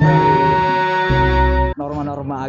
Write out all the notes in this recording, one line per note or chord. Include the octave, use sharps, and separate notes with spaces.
D#3 F#3 A#5
C2